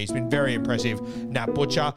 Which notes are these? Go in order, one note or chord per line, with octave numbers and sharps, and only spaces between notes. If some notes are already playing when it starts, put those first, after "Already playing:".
A#2 E4
A#2
D4
A#2
C#4
A#2
A#2 B3
A#2
A#2
A#2
D#3 B3
C3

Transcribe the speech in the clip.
He's been very impressive, Nat Butcher.